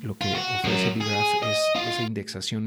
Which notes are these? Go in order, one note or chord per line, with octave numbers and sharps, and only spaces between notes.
F4
F#4
F#2 F#3
G#4
D#5
F4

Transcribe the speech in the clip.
lo que ofrece DGraph es esa indexación,